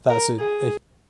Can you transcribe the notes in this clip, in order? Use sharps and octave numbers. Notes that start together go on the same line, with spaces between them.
A#4
G#4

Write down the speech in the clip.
that's a, a